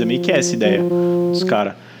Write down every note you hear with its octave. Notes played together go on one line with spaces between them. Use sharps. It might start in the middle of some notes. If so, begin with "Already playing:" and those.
Already playing: F3
F#3
F3
F3
F#3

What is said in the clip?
É meio que essa ideia dos caras.